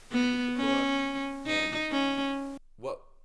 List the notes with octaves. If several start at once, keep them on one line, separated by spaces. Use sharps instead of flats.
B3
C#4
D#4
C#4